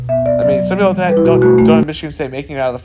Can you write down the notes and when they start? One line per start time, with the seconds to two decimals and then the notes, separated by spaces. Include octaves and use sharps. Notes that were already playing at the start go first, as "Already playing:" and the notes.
Already playing: B2
0.09 B3 E5
0.26 B3 D5
0.42 F#3 D5
0.59 F#3
0.75 G3
0.92 E3
1.08 G3 B4
1.17 E4
1.25 B2 F#4
1.42 A3 F#4
1.58 A3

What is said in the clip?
I mean, some people that don't don't have Michigan State making it out of the